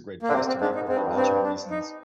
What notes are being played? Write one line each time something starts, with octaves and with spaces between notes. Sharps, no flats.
A#3
D3
C3 C4
C4
G#2 D4
D#4
G#2 C4
G2
F2
G2 C4
D4
D#4